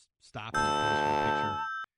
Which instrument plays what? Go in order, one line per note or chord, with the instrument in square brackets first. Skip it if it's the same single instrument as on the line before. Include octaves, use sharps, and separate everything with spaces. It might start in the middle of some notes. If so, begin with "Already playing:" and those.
[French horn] D2 [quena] A5 [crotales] E6 G6